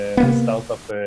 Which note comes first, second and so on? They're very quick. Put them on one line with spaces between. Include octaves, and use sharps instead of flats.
B3 A#3 C3